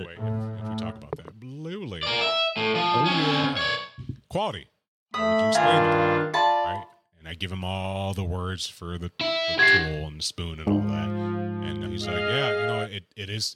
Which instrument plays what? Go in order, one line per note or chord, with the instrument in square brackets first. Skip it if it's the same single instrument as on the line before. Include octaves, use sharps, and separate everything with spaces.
[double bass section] A2
A2
[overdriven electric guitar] A#4 D5
E5
A2
F3
C4 C#4
C#5 D5
[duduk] A3 [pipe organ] B5 [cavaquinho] D#6
[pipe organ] G2 D4 F4 [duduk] D#3 [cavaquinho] F5 G#5 A#5
[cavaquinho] F4 A5 B5 [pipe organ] D5
[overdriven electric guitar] E4 E5
[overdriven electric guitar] G4 F#5 [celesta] G#6 C7
[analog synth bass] G#2 [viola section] F3
[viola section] G#4 D#5 F5